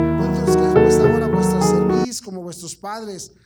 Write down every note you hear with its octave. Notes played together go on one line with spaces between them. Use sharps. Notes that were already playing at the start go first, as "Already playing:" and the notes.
Already playing: D#2 E4
F#3
D#3 F#4
D#2 A4
D#2 A4
F#3
D#3 G#4
F#4